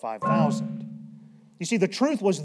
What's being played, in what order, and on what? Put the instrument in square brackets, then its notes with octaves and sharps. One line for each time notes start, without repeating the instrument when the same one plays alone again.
[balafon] D3 D#3 G3 A3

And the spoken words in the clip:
5,000. You see, the truth was